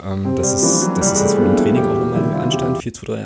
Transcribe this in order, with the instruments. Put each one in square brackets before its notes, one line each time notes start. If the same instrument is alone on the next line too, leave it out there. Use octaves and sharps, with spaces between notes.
[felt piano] C3 [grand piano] C4
[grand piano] G3
[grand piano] E3 [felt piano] F3 A#3 D4
[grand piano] F#3
[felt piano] C3 [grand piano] G3
[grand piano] G#3
A3
[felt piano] F3 A#3 D4 [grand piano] B3
[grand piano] E4
[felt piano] E2 [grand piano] G4
[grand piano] F#4
[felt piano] C3 D#3 G3 [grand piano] E4
[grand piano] F4
[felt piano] E2 [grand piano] G4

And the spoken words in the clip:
ähm, dass es, dass das jetzt wohl im Training auch nochmal anstand, 4 2 3